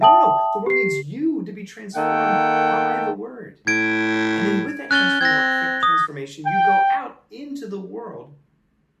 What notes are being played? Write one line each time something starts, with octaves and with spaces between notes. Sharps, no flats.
E5 G5 A5 D#6 F#7
G4 C7
D#3 A#3 A4 F#5 G5
A2 G#6 D7
C#4 F#6 A6 G7
C4 G#6 A#6
D#6
G5